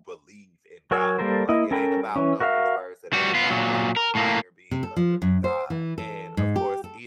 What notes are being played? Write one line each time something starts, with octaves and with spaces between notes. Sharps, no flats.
F#3 F#4 A#4 G#5 E6
G3 A#3 A4 A#4 C5
A#3 E4 D#5
C#4 A4 A#4 G5 B5
E3 C#4
F#4 A#4 E5 F5
G3 F#4
B3 F4
A#2 F#3
A#4
A2 A#3
C3
A4
F3
F#2
C5
E3
A4
G#2
G4
A4